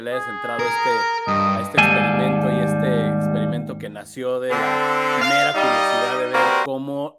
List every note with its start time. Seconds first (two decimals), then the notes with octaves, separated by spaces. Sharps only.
0.12 G#4
0.59 A#4
1.28 G2 D#5
1.78 D#2 G#2 G3 G#4 A4 G#5
4.51 D3 C4 A4
5.21 F5
5.55 G3 D#4 D#5
6.34 G3 A#3 C4 F#4 B4 C5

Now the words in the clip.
le hayas entrado este a este experimento y este experimento que nació de la mera curiosidad de ver cómo